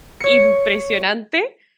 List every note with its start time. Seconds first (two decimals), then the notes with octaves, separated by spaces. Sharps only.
0.20 C#5 C#7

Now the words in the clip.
impresionante.